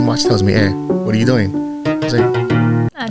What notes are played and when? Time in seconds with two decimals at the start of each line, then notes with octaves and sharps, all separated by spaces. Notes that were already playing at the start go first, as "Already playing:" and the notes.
Already playing: D4
0.25 F#4
0.57 D3
0.90 F#3
1.22 D3
1.54 D4
1.85 D#3 D#4
2.02 D#3
2.18 B2 F#4
2.34 A#2
2.50 A#2 D#3